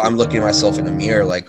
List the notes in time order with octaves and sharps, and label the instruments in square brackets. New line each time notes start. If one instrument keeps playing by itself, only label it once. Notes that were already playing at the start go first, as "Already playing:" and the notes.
[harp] D#2 C#3 G3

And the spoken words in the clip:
I'm looking at myself in the mirror, like,